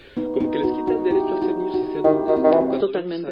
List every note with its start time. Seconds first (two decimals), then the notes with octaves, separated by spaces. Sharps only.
0.17 B3 D#4
0.40 B3 D#4
0.64 D#4 F#4
0.87 D#4 F#4
1.11 E4 G4
1.42 D#4 F#4
1.74 D#4 F#4
2.04 D#3 E4 G4
2.28 D#3 F#4
2.36 C4 E4
2.43 D#3
2.52 E3
2.61 C4